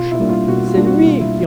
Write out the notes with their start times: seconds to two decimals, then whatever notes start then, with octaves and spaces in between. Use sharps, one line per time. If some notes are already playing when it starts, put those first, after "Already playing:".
Already playing: B2 F4
0.11 E4
0.19 G3 A#3 D4
0.29 F4
0.48 B2 F#4
0.68 F4
0.77 G3 A#3 D4
0.86 F#4
1.06 B2 F4
1.20 E4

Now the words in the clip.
chemin. C'est lui qui